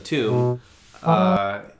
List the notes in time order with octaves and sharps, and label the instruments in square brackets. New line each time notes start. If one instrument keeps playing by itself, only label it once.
[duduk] B2
E3
F#3